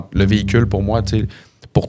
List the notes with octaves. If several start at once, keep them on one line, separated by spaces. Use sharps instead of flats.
C#2 G2 G3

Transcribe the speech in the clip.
le véhicule pour moi pour